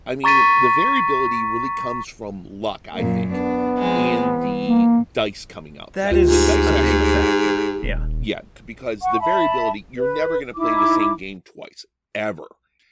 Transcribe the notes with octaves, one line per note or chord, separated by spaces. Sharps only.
A#5 C#6 A6 B6 D#7
F#2 A#2 A#3
B3 D4
F3 G#3 C4
E3
A#3
D2 F4
G#2 G4
D#1
F#5 C#6
E5 A5 B5
B4
D#4 E4 D6